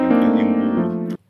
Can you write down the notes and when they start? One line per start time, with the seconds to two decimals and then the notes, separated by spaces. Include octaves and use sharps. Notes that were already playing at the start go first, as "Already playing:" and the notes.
Already playing: C4 D#4
0.10 A#3 D4
0.27 A3 C4
0.77 F3 A3